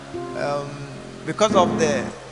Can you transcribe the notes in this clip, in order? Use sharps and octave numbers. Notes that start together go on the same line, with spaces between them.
C3 F4
F1
F2 A#2 G#3 A3 B3 C#4 F4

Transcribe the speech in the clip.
um, because of the